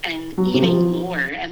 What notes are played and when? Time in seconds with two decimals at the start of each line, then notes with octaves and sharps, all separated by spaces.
0.38 F#3
0.46 B3
0.54 C3
0.63 F3